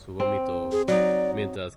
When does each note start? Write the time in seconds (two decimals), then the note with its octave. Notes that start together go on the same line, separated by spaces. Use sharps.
0.20 C4
0.72 G#4
0.88 F#3 D#4 D5